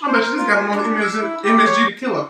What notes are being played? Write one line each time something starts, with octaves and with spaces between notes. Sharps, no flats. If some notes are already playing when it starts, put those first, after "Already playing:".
C5
A#4
F4
G#5
D4
E6
E4
G4
C#5